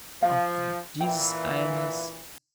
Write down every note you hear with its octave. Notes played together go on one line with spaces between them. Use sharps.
F3 F5
A#2 E3 G5